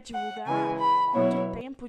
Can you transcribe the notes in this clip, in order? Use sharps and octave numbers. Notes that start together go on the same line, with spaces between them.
F#5
C#3 E3 G#3 G#5
B5
B2 F#3 B3 E4 C#5